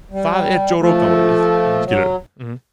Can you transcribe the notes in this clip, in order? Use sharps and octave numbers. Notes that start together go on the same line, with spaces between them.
G3
F3 A3
F#3